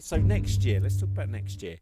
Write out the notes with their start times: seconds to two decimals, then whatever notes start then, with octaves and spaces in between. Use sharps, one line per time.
0.13 D2 G2